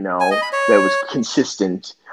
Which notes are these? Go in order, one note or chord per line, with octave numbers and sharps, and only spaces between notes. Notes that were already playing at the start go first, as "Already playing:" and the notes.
G#5
D#5
B5
C#5